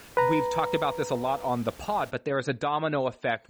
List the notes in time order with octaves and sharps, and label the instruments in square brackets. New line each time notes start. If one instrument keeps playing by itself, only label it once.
[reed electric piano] B4 A#5